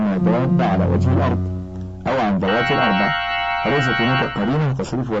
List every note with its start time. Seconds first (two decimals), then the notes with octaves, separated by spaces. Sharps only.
0.15 F3
0.67 F#2
2.48 F5 G5 A#5 C#6 E6 F#6